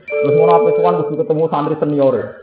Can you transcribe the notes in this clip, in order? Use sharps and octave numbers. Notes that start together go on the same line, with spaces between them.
A4 D5 D7